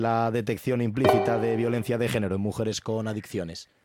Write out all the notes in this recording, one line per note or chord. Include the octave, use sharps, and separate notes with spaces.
G4 D#5 F#5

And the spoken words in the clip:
la detección implícita de violencia de género en mujeres con adicciones.